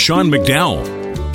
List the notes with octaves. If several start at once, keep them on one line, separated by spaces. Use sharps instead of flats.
D4
C#5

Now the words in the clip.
Sean McDowell.